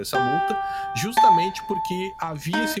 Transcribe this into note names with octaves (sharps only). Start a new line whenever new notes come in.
G4
A5
D#4